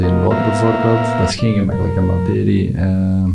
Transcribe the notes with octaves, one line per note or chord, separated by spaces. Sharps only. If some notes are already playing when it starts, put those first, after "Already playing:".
F#3 A#3 F4 A#4 D#5
A#3 B3 E5 F5 A#5
D5
A#4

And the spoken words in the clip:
in lood bijvoorbeeld, dat is geen gemakkelijke materie.